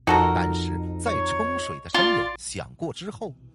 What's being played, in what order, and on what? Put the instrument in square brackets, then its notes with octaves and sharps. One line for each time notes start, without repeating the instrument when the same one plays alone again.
[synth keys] F2 D#4 [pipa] F#4 A4 A#4
[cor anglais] C#5
[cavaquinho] F4 [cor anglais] D5